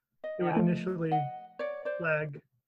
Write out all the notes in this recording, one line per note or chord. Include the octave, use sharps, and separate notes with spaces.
D#5
F3 A3
D#5 F#5
C#5 D5
C5 D5